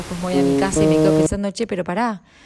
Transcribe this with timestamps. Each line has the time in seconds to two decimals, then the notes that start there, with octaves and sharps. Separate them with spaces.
0.33 C#3
0.76 D#3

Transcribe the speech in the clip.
después me voy a mi casa y me quedo pensando, che, pero pará,